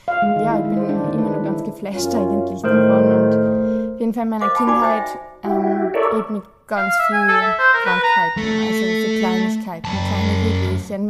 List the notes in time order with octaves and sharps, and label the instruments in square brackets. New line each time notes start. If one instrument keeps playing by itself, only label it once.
[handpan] F5
G#3
D#3
E4
G#3
C5
D4
D#3
B4
G#3
E4
[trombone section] F#2 C#4 F4
[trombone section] A2 D#3 [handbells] A3 A#4 C5
[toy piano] C5 D#5 F5 D6
G5 A5 B5
D#4 F#4 D5 G#5 B5 D6
C5 D#5 G5 G#5
E5
[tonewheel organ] E4 F#4 G4
A4 A#4 C#5 D5 E5
[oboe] F5
E5
G#5
A4
E5
C5
A#4
B4
A#5
[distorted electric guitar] A3
F#2 A5